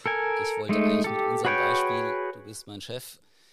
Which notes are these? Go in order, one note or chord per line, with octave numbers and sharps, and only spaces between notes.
A4 A#4 G#5
G#3 A3 D#4
G4 A4
F#4 G#4 B4 C#5 G5